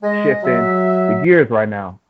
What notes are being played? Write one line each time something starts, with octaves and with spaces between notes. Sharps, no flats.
G#3 D#5
F#3 E5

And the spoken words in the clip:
shifting the gears right now.